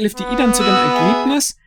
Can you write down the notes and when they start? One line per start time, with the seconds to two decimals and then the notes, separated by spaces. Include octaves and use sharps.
0.16 B3
0.60 F#4 D#6 E6
0.95 G#4 E5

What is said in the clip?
LFDI dann zu dem Ergebnis,